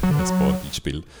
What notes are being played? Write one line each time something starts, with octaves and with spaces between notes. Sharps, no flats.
F#3
D3
F#3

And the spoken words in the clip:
ein paar Beispiele